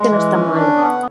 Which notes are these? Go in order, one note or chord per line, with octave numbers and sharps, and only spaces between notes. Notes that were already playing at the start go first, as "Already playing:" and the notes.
Already playing: G#3
E3
C#4
D4
B3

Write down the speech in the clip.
que no es tan malo.